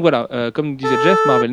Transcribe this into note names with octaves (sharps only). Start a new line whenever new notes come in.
A4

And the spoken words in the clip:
voilà, euh, comme disait Jeff, Marvel